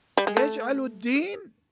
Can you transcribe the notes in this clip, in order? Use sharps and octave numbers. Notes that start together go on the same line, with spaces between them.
G3
G#3
A3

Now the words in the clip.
يجعلوا الدين